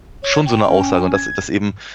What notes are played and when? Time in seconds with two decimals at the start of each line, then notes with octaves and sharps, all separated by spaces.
0.23 C#5
0.46 G5
0.67 C#4
1.14 G#6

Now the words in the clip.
schon so eine Aussage und dass, dass eben